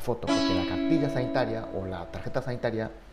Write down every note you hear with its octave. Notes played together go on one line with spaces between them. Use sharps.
C#4 E4